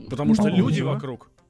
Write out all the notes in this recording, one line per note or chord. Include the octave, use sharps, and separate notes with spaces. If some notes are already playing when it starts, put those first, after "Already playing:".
A3
G#3
F#3
C#3
D#3
D#3
C#3